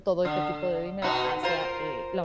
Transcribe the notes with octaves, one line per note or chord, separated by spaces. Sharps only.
D3
B2 D#4 F#4
F4 A#4 C5